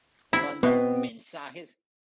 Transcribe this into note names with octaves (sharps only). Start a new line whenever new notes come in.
E4
B2 B3 C4